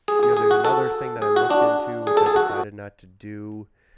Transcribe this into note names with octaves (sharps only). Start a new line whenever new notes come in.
G#4
G#4
G#4
F#4
A4
G#4
F#4
D4
G#4
A4
G#4
F#4